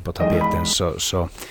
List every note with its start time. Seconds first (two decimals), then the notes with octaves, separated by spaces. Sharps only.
0.20 E2 D#3 G#3 D#5
0.41 B5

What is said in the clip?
på tapeten så, så,